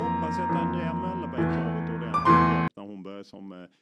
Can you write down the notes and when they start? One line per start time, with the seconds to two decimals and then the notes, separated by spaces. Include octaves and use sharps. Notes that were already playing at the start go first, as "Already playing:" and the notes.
Already playing: F2 E3 A#3 A#5
0.49 F2 E3 A#3
1.38 E2 E3 A3
2.14 D6
2.25 E2 E3 A3 C6